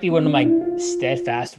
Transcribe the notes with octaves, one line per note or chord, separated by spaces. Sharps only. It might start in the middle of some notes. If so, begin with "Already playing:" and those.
C4
D4
E4
F4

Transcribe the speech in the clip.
be one of my steadfast